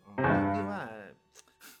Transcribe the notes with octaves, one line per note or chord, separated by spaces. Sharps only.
C3
E2
G2